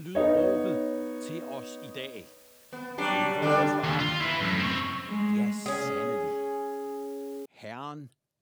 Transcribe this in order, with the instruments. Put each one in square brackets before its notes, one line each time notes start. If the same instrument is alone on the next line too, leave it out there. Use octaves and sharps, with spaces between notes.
[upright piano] B3 D#4 C#5
[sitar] B3
F#3 G3 D4
D3 G3 D4
[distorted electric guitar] D#2
F4
E4 B4
F#2 A2
C4 C#5
[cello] G#3
[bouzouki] C#4 G#4